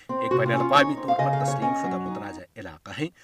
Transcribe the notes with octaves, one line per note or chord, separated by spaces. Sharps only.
C4
C3 F#4
F4
C#4
F4
D#4 C#5
C4
F5
C#3 D#5
F5
C#4
C#5
C#4 D#5
F#3
D#4